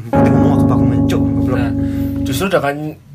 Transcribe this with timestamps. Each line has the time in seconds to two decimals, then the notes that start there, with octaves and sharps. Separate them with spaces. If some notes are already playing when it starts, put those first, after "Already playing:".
0.13 G#1 D#2 C#4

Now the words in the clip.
ketika ngomong aku aku mencuk goblok. Nah, justru dengan